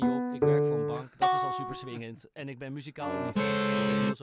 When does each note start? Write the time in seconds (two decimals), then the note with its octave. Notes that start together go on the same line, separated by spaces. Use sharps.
0.02 B3
0.42 D3
1.22 F#4 F#5 C#6 D6
3.00 F#2 D4
3.36 G#3 A4 C5 C#5